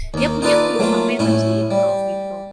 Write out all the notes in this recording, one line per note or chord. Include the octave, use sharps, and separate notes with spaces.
D#2 A#3
D#4 F4 A4 B4 D5
F#3 A3 A#3 F4
A2 C#4 E4
G3